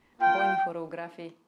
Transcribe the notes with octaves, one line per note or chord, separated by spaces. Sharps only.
A#3 F4 G5